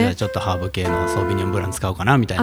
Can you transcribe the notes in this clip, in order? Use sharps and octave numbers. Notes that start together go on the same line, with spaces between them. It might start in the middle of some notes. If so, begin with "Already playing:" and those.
C5
A3 F4 B4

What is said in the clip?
じゃあちょっとハーブ系のソービニョンブラン使おうかなみたいな。